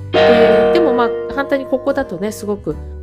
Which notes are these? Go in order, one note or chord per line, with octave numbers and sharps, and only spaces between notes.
F4 A#4 D#5 F5